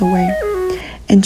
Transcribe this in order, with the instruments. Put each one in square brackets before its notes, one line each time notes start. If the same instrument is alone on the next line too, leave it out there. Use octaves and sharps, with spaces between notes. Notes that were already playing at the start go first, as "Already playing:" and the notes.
[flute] G#5
F#5
D#5
G#4
F#4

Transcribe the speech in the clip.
away. And